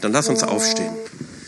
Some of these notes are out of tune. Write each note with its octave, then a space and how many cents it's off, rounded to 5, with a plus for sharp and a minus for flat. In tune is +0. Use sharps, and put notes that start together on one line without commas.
A3 +20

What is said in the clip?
Dann lass uns aufstehen.